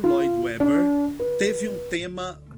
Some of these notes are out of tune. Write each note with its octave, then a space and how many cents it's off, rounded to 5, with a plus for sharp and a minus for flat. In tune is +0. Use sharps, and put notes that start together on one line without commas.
F4 -15
D4 -35
B4 -25